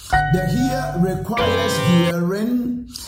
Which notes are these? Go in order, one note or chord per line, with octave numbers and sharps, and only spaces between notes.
G#1 D3 F#5 F#6 A#6
F#2 E3 G#3 C#4 G4 B4 C5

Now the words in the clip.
the ear requires hearing,